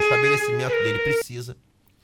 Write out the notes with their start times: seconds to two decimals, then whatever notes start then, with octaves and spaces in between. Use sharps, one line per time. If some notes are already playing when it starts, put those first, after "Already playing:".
Already playing: G#4
0.69 B4
0.73 A#4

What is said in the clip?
estabelecimento dele precisa.